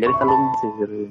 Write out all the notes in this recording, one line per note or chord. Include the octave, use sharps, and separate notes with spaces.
C#6
E5
B5
A5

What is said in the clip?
día de Halloween se